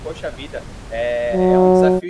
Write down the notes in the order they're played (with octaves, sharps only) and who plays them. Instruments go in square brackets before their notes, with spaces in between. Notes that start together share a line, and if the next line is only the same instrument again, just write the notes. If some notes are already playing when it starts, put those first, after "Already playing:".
[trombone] F#3